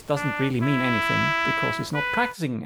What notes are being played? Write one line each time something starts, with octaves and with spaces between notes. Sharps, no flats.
D4
E4
B4